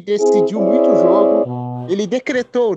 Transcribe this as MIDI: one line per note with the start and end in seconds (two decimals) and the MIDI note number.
0.19 0.46 60
0.19 0.46 64
0.19 0.46 68
0.57 1.44 60
0.57 1.44 64
0.57 1.44 68
0.57 1.44 73
0.57 1.44 74
1.45 1.84 47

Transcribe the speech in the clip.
decidiu muito jogo, ele decretou,